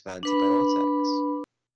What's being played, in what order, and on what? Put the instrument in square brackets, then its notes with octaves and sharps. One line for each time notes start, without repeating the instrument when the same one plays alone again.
[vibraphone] D4 B4 B5